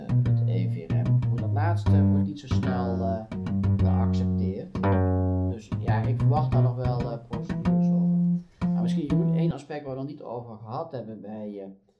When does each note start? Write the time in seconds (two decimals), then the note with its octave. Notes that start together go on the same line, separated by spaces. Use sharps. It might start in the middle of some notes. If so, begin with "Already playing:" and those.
0.09 B2
0.25 A#2
0.90 A#2
1.05 B2
1.22 A#2
1.38 G#2
1.86 G2
2.51 G2
2.63 G2
2.66 F#2
3.31 F#2
3.46 G2
3.63 G2
3.79 F#2
4.75 F#2
4.83 G2
4.92 F#2
5.72 G#2
5.88 A2
6.04 A#2
6.20 B2
6.36 C3
6.52 B2
6.85 C3
7.00 C#3
7.33 E3
7.49 E3
7.65 F3
8.61 F3
9.10 E3